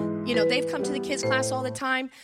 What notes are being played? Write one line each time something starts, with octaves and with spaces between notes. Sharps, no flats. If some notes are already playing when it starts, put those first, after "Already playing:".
Already playing: G#2 E3 G#3
E3 B4
G3 B3
A2 C5